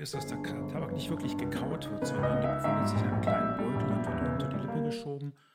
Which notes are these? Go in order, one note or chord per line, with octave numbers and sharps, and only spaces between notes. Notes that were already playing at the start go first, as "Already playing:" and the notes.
G1 G#4
G2
G1
G1
G1
G1
G2
G2
C#2
C#3
D#4
D#4
C#3 B4
C#2 D#5
C#3
D#4 E5
G#2 E5
G3
A#1
A#1
G3 E5
G3
G3
A#1
G3
E2
C#3
C#3
G3
A#3